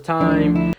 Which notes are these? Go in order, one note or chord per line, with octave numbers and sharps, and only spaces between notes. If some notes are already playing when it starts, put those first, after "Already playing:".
D2 D3 F3 D4
E4